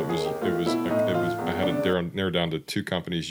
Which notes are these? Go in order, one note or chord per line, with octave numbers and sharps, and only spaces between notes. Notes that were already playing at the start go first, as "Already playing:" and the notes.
Already playing: D#2
G#4
D#3
G4
A3 F4
B2 E4
A2 D#4
F3 F4
E2
C#3 D4